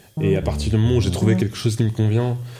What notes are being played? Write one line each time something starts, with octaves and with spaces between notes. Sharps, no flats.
D#3
D2
F2
F#3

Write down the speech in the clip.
Et à partir du moment où j'ai trouvé quelque chose qui me convient,